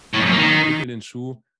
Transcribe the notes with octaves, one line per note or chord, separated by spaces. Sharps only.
A2
F2
F#2
A#3
D#3